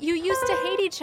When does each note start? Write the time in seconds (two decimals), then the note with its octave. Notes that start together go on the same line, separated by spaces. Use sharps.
0.30 C5
0.42 B4
0.51 C5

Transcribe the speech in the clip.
you used to hate each